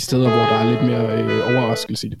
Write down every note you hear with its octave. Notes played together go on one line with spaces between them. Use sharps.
F#3
A3 G#4
C#3
A3
E4
A3
E4
D#4 B4
D#4
A3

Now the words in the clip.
steder, hvor der er lidt mere øh, overraskelse i det.